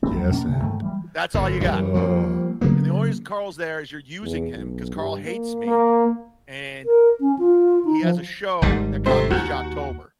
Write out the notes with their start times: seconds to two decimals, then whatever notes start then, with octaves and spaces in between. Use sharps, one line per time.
0.03 A1 E3 A3 C4
0.16 E2 F#3
0.31 B2 A#3 C#4 D4
0.47 D2 G2 C3
0.62 G#2 D#3 A3
0.82 E3 G3
1.34 G1 F#2 A2
1.60 F#2 E3 G3
1.94 F3 G3 A#3 C4
2.61 C#3 F#3 A#3 B3
4.22 E2
4.54 B1
4.96 G2
5.25 A#3
5.67 A#3
6.85 A#4
7.20 C#4
7.39 F4
7.85 D#4
8.02 F3
8.62 G#1 G#2 G3
9.06 C3 A3 C5
9.31 D#2 F#4